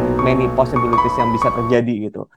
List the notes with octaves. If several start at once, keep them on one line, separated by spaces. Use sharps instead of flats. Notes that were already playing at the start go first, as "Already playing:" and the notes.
Already playing: B1 A#2 F#3 B3
C#6
C#6
C#6
B5
B5
C#6